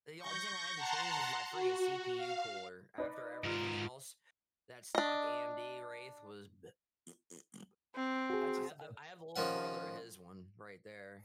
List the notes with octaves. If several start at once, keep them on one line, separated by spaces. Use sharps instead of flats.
C#6 G6 A#6
F#5 A5 A#5 C6
F#4
F5
D#4 B4 D5
G#2 F4 A#4
D4 D#5
C4
F#4 G#4
D#3 F3 C#4 F#5